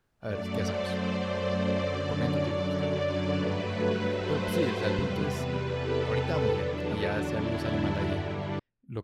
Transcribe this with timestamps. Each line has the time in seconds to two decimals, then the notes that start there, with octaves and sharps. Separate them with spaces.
0.20 F#2 F#3 A3 D5
0.59 C5
1.37 D5
1.76 F#2 D3 F#3 D5
2.16 D5
2.95 D5
3.34 G2 F#3 A3 B4
4.12 C5
4.90 E2 C3 G3 B4
5.69 A4
6.47 E2 D3 F#3 D4
7.26 E4
8.04 G2 D3 G3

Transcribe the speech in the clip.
A ver, ¿qué hacemos? Por mientras yo creo que está bien. Pero sí, o sea, el punto es, ahorita vamos bien. Y ya si algo sale mal ahí, lo